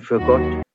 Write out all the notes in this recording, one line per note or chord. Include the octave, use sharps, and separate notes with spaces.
D#2 D#3 F#3 F#4